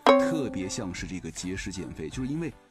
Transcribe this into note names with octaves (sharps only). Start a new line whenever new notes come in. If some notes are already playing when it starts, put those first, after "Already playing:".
C4 C#5